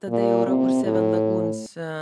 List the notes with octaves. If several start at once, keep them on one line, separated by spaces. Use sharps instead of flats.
A#2
C3
A2